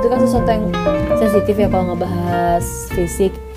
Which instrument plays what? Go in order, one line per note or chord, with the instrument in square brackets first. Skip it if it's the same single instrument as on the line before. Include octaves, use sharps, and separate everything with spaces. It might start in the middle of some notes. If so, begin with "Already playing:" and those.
Already playing: [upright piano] C5
[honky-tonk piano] A#2 [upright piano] C5
[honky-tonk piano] F3 [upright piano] C5
[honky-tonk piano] F3
[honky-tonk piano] D#4 [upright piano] D5
[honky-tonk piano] A#2 [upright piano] D5
[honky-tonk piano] G2 [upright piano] D5
[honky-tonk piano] A#3
F3
G2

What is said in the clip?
Itu kan sesuatu yang sensitif ya kalau ngebahas fisik.